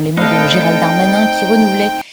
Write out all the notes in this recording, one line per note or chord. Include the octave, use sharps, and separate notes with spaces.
A3 C4 D#4 A4 F5 G5